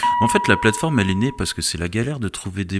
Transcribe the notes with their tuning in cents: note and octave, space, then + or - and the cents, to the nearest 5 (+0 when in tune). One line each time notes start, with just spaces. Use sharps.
B5 -35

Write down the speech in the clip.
en fait, la plateforme, elle est née parce que c'est la galère de trouver des